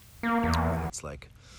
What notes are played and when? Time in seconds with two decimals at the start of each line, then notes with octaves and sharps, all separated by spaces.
0.23 A#3
0.44 E2